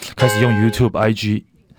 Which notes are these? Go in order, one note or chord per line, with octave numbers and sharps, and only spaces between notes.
G#4 C5 F#5